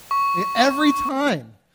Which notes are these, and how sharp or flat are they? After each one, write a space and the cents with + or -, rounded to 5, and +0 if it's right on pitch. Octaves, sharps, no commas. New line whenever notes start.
C#6 +5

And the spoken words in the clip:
Every time,